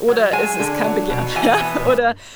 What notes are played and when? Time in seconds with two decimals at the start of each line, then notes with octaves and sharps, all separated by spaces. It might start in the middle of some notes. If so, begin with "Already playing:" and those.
0.08 F#3
0.33 G#3 G#5
0.59 D3
0.84 F#3
1.10 B2
1.36 E3 G#5
1.61 B3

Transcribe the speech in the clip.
oder es ist kein Begehren. Ja? Genau, oder